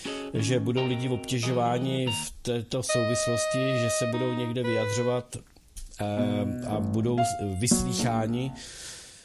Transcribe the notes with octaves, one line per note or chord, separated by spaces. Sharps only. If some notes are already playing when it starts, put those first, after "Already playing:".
C#4 F#4 G#4 A4 C#5 D#5
D#3 C#4
C4 F#4 A#4 D#5 G5 A#5
E3 F#3 F#4 G#4 A#4 D#5
D#2 A#5
D#5
D#4
B4
B2
A1
F5
F#3
A#1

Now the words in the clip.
že budou lidi obtěžováni v této souvislosti, že se budou někde vyjadřovat eh, a budou vyslýcháni,